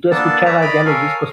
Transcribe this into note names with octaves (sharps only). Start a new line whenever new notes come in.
A#3 B3 D4 A4 D5 A5
B4 C#5 D5 E5 A#5
D5 D#5 B5 D6
A4 A#4 C#5 F5 G#5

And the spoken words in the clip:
tú escuchabas ya los discos